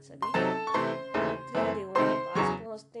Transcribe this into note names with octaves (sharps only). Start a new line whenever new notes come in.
C6
C3 F#3 C4 D#4 A4 A5
C#6
C3 E3 A3 C5 C6
D#2 C#3 E3 A3
F#2 E3 A3 C4
C#2 C3 D#3 A3 C4 C5 C6
E2 C#3 F#3 C#6